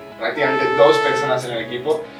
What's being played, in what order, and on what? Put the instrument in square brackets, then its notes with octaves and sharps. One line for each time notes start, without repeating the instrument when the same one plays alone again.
[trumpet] A4